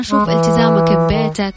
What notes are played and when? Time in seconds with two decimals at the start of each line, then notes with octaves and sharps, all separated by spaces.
0.10 G#3
0.26 E3
1.11 D#3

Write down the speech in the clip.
أشوف التزامك ببيتك